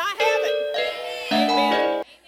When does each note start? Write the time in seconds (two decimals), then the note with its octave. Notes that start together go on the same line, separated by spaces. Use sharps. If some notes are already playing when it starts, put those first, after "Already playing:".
0.20 A4 A#4 C5 D5
0.48 D5
0.74 B4 D#5 F5
1.31 A3 D4 D#5 E5 F#5
1.48 A#4 F#5 G#5 B5
1.71 E4 G#4 C5 D5 D#5